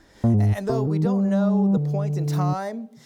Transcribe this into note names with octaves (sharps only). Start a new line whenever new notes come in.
A#2
G#2
C3
D#3
G3
D3